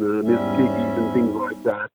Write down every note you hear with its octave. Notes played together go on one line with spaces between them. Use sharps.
E2 G#2 G3 C#4 E5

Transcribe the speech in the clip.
the Miss Piggies and things like that.